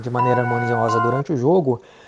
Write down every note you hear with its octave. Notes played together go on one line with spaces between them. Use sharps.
F#5 B5
F5 C6